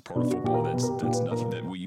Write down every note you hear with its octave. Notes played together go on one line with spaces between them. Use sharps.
B2 D4
F#4
A#2 G4
A#4
G4
B2
A#4
G4
A#2 G4
B4
A#2 A#4